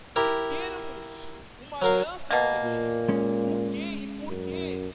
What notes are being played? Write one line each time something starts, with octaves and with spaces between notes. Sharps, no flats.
E4 G4 A#4
F#3 A#4 F5
B2 A#3
A#2
G#3 C#4
F#2